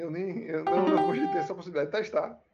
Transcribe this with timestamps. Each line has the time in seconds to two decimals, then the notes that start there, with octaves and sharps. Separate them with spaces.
0.67 G4
0.77 G3
0.87 D#4
0.97 G4